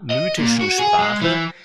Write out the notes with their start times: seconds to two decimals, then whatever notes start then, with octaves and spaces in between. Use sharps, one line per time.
0.10 D#5
0.39 A#2
0.61 F#4
0.79 G#4
0.99 G#3
1.22 E3